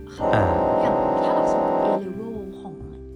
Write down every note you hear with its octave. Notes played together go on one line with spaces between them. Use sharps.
E3 F#3 G#3 C4 D4 D#4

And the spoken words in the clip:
ค่ะอ่า อย่างถ้าหลักสูตร A level ของ